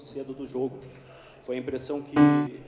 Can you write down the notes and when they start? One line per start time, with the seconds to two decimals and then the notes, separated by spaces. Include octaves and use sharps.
2.16 D3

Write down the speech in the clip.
cedo do jogo. Foi a impressão que